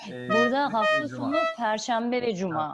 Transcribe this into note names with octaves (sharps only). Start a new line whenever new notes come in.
D#5
D#5
E5